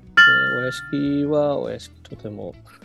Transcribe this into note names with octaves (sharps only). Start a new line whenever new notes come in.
F6 A6 F#7